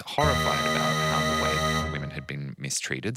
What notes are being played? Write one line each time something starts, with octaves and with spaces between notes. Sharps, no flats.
D#2 D#5 B6